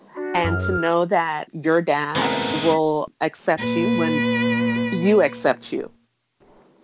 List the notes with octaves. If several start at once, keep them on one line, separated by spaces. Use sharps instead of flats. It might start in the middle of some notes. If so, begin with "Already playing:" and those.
D4 F#4
F#2 E3 G#4 F6
A2 C#3 E3 G#3 A3 B3 C4 A#4
A#2 B4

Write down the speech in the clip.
and to know that your dad will accept you when you accept you.